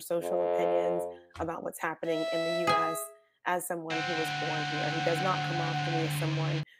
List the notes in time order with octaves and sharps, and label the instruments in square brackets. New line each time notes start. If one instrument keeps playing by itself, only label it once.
[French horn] F2
[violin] E5
[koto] G#4 G#5
[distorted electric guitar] D2 C4 [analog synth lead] F#5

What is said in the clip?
social opinions about what's happening in the US as someone who was born here. He does not come off to me as someone